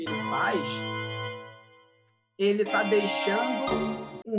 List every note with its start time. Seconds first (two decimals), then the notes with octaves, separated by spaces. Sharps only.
0.06 A2 B4 C6 C7
2.66 C#4 D#4 F5 G5
3.67 D2 C6 D#6